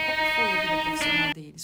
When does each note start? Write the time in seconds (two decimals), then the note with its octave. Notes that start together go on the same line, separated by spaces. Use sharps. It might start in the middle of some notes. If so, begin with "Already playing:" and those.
Already playing: D#4
1.01 D4